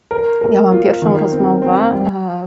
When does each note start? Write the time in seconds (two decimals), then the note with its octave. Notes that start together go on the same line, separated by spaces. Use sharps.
0.11 A#4
0.41 A#4
0.72 F4
1.02 D#3
1.32 C4
1.62 C4
1.93 G3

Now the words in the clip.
miałam pierwszą rozmowę e,